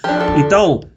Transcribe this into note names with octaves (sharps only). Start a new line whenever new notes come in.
F3 D4 G4
A4